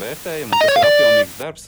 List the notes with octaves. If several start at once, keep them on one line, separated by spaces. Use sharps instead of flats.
A#5
D#5
C#5
F5
D5